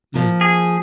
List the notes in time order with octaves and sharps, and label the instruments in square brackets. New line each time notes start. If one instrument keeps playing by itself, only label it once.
[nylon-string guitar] F3 A#3
[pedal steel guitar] G#4